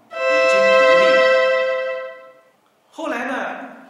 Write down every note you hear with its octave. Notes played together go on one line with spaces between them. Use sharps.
C5 E5